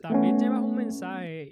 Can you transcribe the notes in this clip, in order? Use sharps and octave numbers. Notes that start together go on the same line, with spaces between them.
A3 B3 C#4